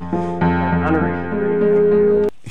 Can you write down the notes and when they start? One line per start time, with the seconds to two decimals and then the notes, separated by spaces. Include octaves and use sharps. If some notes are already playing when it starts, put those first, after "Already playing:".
Already playing: F2
0.13 F3
0.41 F2
0.72 F2
1.01 F3
1.31 G#3
1.61 G#3
1.91 G#3